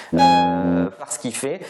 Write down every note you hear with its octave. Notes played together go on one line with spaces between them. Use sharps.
E2
F2 G#5
F2